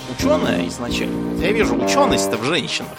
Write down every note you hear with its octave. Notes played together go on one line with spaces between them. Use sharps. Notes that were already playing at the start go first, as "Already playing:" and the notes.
F2
A#1
A1
G2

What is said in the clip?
ученая изначально. Вот я вижу ученость-то в женщинах.